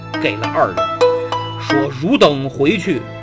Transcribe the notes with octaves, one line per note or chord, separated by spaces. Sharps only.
D#4
D4
E5
B4
B5
D#4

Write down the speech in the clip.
给了二人，说：“汝等回去